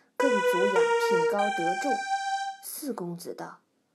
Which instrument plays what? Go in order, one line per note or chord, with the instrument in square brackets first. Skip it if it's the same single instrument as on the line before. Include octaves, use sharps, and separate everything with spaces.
[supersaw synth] B4
A#4
G5